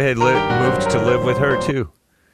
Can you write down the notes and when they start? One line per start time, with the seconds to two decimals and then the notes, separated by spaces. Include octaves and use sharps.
0.20 D#3 A#4 A#5
0.35 G2 G4 G5
0.50 G2 F#4 F#5
0.64 F#3 C5
0.78 F#3
0.86 A#4
0.93 D#3
1.07 F#3 C5
1.22 F#3
1.29 C5
1.36 C2
1.50 A#2 C5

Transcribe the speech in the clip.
had li- moved to live with her too.